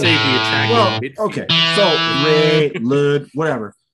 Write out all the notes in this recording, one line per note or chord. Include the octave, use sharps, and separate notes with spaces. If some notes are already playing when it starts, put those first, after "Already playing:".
A2
E3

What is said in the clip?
say the attacking well, midfield. okay. So Ray, Lod, whatever,